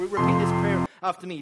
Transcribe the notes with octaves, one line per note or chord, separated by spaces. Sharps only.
F2 C3 F3 C6
C6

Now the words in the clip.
Repeat this prayer after me.